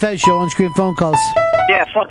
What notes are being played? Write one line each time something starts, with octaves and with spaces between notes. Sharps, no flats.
B5
A5
E5
E5
F#5